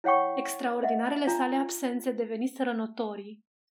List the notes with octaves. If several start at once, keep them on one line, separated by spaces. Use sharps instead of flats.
E4 C#5 F#5 G5 C#6
D#5 E5 F#5
D4 F4 A#5